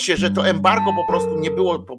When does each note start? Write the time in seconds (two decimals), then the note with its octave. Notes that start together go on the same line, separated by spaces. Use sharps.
0.17 G2
0.77 A5
1.08 F#2 A4 A#4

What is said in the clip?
się, że to embargo po prostu nie było po